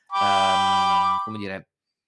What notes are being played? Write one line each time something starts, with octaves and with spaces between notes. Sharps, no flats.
G5 B5 D6